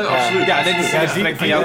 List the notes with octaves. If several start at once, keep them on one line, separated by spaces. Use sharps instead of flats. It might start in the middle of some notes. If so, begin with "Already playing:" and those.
F5 A5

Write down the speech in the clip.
absoluut. Ja, dit is ja, die, die- van jouw